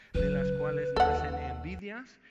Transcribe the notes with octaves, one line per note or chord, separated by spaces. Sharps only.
C#3 F#3 B4
D#2 A4 F#5